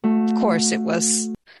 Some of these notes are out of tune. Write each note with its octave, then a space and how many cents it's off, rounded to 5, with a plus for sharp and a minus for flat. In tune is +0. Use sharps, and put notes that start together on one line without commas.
A3 +0 F#4 -30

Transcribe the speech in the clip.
of course it was